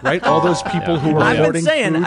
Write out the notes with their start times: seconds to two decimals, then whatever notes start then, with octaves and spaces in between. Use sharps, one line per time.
0.25 C#5 G5 A5 B5 C#6
0.66 G5
1.07 D#3